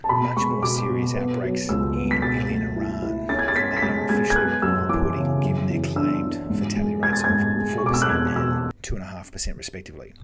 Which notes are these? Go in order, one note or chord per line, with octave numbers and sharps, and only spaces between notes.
A5
B2 B5
G#3 C#6
B2 D6
B2
B3
F#3
C#2 E6
B3
B6
B2 A6
A3
E4
E4
C#4 A6
G#6
A6
C#4 B6
B6
G#3 A6
G#3 G#6
G#6
B3 F#6
F#2 E6
E3 D6
C#3
F#2
E3
D4 E6
E3
G#2
G#3
G#3 G#6
A6
G#6
G#2
G#3
C#6
B2 D6
E6
F#6
E2 G#6
B2 E6